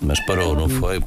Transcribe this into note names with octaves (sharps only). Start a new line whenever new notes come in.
A5
D5
D4
C3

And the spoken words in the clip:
Mas parou, não foi?